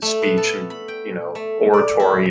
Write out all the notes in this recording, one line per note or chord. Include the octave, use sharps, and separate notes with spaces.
A3
B3
A4
B5
G5
A3
D5
E4